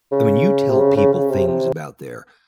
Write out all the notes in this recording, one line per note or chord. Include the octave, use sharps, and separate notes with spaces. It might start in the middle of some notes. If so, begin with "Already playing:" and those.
C#3
C3
C#3
C#3
C#3
C3
C3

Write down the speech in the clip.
I mean, you tell people things about their.